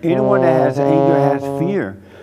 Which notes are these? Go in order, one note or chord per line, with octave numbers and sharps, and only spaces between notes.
C3
C#3
C#3